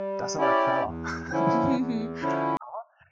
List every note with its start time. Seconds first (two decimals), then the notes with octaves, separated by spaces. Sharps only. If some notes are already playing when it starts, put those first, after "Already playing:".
Already playing: G3
0.37 C#4 E4 G4 D5
0.83 E2
1.30 D3 F3 C#4 E4
1.76 E2
2.21 D3 F3 C#4 E4